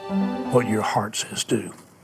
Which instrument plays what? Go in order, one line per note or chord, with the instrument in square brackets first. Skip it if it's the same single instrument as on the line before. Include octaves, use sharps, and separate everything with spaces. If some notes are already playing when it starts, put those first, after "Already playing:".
Already playing: [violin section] G4 D5 A5
[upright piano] G3
B3
C4
B3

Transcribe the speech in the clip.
what your heart says do